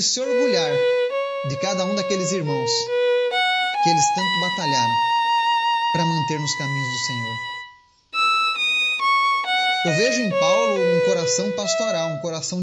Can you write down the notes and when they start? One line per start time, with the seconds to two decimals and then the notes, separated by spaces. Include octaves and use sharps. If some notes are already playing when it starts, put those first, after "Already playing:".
0.26 B4
0.69 B4
1.13 C#5
1.57 C#5
2.44 A#4
2.89 B4
3.33 F#5
3.76 G#5
4.20 B5
4.64 A#5
6.39 B5
8.15 E6
8.58 D#6
9.02 C#6
9.46 F#5
9.89 D#5
10.33 C#5
10.78 B4
11.21 B4
11.65 E5